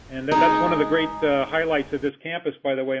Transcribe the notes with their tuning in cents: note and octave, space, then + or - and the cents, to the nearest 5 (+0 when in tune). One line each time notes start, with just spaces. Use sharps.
G#3 +15 D#4 +0